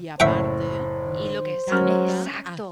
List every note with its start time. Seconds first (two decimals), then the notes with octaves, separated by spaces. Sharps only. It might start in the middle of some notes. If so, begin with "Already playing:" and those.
0.20 F#1 A2 C5 E5 F#5 G5
1.72 F#3 C#4 A#4 F6